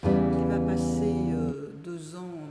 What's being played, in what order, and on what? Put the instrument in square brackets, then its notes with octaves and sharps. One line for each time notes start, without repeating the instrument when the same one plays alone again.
[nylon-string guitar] E2 C#3 E3 G3 B3